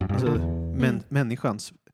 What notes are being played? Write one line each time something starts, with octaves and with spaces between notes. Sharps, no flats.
F#2
G2
C3
D3
E2